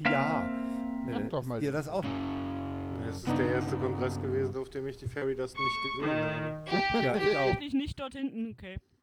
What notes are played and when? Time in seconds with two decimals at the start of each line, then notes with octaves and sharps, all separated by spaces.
0.05 A#3 C4 E5 F5
2.04 F#2 C#3
3.27 G2 C#3 B3 D4 D#4
5.57 C#6
6.02 D#3
6.69 G4
7.17 G4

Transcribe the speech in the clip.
ja. Äh, doch mal ihr das auch? Es ist der erste Kongress gewesen, auf dem ich die Fairy Dust nicht gesehen habe. ja, ich auch. Tatsächlich nicht dort hinten, okay.